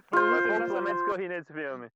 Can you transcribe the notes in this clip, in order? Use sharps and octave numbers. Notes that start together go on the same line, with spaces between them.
F4 C5